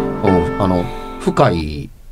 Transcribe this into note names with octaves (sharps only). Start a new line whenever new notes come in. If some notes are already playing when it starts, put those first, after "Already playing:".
Already playing: F1 F2 D3 G3 A4
A4